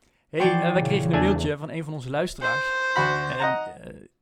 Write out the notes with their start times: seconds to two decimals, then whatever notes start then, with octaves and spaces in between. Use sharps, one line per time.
0.40 E3 F3 F#4 D5 G5 C6
0.75 A#2 C#3
1.13 E2 A3 D4 G#5
2.42 C5
2.96 D2 F#4 B5
3.40 D#5 F#5 A#5